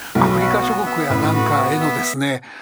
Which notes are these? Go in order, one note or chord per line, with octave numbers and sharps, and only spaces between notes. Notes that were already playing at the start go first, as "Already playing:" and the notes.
B1 B2 B4
F#4
B3
E5
A1 A2 B4
F#4
B3
E5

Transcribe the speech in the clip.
アフリカ諸国やなんかへのですね